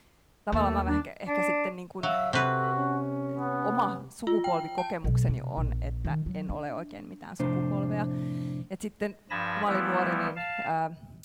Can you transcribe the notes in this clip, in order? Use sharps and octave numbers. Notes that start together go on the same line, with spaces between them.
D#2 A3
D4
D4
F#3 E5 F5
C3 F#4 A4 B4
C#4
B3
F4
G5
A5
B1
C3
A#1
D#3
F#3
D4
F2 A2 C3 D4 C5
G2 F3 G#5 A5 B5 A#6
E3 F3 G3 A3 B3 E4
F5 A5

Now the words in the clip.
tavallaan mä ehkä, ehkä sitten niin kuin, oma sukupolvikokemukseni on, että en ole oikein mitään sukupolvea. Et sitten kun mä olin nuori, niin ää,